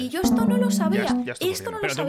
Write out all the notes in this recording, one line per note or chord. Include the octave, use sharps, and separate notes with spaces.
A#3 C4
A3 B3
G#3 A#3
G3 A3
B3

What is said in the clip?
Y yo esto no lo sabía. Ya- ya estoy esto no lo Pero tú sabía.